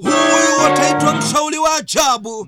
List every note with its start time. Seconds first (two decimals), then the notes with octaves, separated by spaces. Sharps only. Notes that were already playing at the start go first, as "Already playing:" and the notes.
0.06 E4 C#5 D5 E5 G5 D6
0.41 A#5
0.59 D3 F4 F#4 A#4
0.98 A2 D#3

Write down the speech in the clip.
Huyu ataitwa mshauri wa ajabu.